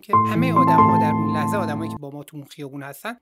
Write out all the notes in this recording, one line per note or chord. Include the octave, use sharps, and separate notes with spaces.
A2 C6
E3
C4 C6
A5
A2 C6
A5